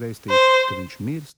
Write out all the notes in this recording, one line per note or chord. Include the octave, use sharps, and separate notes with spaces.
C5